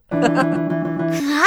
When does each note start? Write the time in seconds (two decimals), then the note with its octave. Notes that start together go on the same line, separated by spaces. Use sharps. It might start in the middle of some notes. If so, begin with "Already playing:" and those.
0.11 E3 D4
0.26 E3
0.41 E3
0.55 E3
0.70 E3
0.85 E3
0.99 E3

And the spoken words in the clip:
啊！